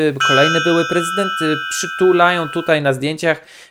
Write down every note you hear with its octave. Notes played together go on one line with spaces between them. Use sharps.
E6 F#6 G6 D#7 F#7